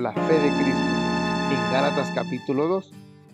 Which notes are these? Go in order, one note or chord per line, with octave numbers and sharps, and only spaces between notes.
D#2 C#3 F3 G#3 D4 F4 A5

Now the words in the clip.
la fe de Cristo en Gálatas capítulo 2.